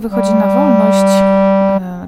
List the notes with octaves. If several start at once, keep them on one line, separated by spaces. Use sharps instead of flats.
G3